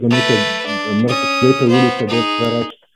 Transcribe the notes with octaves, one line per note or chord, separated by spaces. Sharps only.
A3 B4
D4
C#4 D#6
B3 C5
D#4 G#4